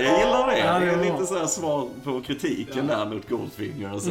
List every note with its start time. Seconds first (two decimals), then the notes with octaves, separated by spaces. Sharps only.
0.06 C5 D#5 E5 G#5 A5